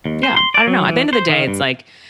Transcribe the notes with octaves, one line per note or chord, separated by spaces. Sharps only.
D#2
C5
C6
D5
F#3
E3
C5
D#3
G2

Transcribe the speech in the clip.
yeah, I don't know. At the end of the day, it's like